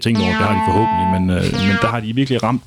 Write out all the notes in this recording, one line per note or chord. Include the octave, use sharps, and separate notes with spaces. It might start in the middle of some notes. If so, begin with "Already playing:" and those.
A3
A#3